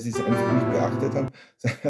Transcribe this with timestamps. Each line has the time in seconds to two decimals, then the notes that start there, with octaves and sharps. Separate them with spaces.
0.13 B2 G4
0.31 A#2 G3
0.48 A2 E4
0.66 B2 B3
0.78 C3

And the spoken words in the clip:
sie es einfach nicht beachtet haben.